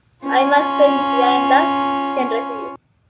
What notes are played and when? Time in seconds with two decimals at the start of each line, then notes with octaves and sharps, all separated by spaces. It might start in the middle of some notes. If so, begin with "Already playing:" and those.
0.25 C#4 F4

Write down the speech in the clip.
Hay más felicidad en dar que en recibir.